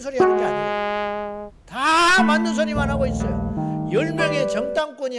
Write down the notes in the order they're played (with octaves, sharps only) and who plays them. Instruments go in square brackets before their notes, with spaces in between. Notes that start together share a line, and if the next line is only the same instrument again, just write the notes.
[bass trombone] G#3 [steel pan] F#4
[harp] A3 B5
[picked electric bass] A#1 D#2
[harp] G2
[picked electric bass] D#3
[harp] G4 B4 D5